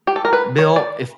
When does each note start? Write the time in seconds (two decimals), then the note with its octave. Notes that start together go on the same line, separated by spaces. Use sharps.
0.07 G4
0.16 A4
0.25 A#4
0.33 B4
0.58 C#5
0.76 D5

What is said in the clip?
Bill, if